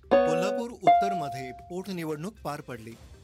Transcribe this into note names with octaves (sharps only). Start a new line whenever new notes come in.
B3 C#5
F5